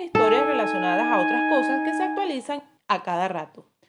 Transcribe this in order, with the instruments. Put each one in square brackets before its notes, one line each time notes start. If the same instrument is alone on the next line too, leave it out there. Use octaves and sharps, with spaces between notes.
[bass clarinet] D#4 [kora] A4 [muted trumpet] G#5